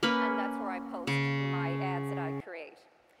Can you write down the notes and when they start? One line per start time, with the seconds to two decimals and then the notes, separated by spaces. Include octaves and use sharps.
0.03 A#3 C#4 B4
1.07 C#3